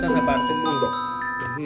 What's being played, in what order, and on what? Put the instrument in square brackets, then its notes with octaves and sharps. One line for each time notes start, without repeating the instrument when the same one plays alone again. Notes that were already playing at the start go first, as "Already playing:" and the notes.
Already playing: [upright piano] C4 [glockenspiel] G6
[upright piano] B3 [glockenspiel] B5
[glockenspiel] B5
D#6
E6
A6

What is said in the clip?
cosas aparte, su mundo.